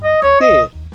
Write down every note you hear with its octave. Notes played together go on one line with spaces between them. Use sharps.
D#5
C#5
D#5